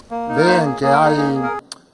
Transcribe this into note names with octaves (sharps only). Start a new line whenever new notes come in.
A#3
D#4
A#4
A#3 C5
G#4
A#3 G#4
A#4
D#4 G#4
A#3 G#4
G#4
A#4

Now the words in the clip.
ven que hay